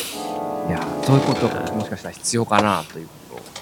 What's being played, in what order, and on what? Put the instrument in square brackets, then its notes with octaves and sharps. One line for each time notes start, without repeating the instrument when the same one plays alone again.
[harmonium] D#3 F3 A3 B3 D4 G#4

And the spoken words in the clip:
うんいやそういうことがもしかしたら必要かなということを